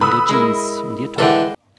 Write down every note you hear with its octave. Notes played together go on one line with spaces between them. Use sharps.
D3 B4 B5 D#6 E6
G#3 E4 A#4
D3 E3 G#3 A4 G5